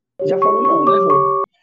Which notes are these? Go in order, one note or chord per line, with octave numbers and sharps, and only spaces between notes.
G4 C#5
C#6
C#6
G4 C#5 D6
C#6